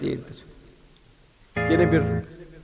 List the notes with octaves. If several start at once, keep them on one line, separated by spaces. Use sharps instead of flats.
E2 A2 G#4 D5 F5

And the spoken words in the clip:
değildir. Yine bir